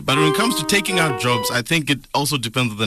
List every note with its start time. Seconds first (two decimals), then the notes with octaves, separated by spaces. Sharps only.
0.12 G4 C6
0.50 D#4
0.90 F#4 A#4
1.25 B4 B5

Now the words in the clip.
But when it comes to taking out jobs, I think it also depends on the